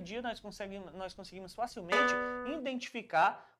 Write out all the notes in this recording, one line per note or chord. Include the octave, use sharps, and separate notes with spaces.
B3 G#4 D5